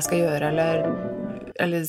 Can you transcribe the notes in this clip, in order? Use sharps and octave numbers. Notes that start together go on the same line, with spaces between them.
D3 D5 F5
D3
A3 F5
E5
A3 D5
C5 E5
B2 B4 D5
B2
G3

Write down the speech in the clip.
jeg skal gjøre, eller, eller